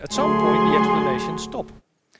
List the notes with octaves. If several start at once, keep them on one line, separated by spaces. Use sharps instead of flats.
D2 F#3 F#4 G#4 G#5 C6